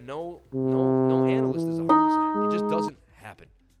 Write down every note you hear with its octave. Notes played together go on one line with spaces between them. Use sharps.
C3
E3
D#4
G#3